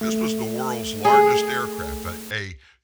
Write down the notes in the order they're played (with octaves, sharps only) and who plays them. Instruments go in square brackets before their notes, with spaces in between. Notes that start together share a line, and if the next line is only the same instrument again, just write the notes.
[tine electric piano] A3
[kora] G#4